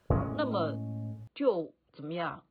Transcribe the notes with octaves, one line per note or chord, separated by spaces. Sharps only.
A2 G#3 C4 C#4